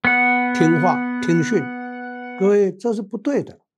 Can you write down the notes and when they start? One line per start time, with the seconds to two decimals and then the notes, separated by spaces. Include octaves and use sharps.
0.05 B3 F#5